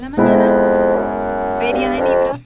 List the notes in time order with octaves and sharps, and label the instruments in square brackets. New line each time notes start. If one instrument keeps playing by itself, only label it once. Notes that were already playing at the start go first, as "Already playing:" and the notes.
[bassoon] F2 [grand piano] G#3 B3 E4
[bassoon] F#2
G2
F2